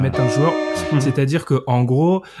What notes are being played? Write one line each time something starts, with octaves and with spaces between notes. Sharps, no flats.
D#4 F#4 D5 D#5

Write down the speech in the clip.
mettre un joueur, c'est-à-dire que en gros,